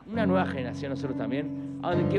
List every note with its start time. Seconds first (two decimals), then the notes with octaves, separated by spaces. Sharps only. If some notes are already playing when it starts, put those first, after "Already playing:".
0.13 F#2 C#3 E3 G#3 B3
1.03 D4
1.91 G2 D3 F3 G#3 D#4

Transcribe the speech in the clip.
una nueva generación nosotros también, ¿a dónde, ¿qué